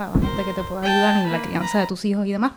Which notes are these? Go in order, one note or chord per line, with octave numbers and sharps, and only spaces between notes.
A#4 C5
G5 A5
A#3 B4
B4 A#5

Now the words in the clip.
gente que te pueda ayudar en la crianza de tus hijos y demás.